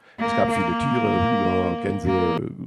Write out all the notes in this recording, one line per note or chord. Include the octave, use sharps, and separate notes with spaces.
A#3
A#3
A#3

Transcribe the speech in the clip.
Es gab viele Tiere, Hühner, Gänse,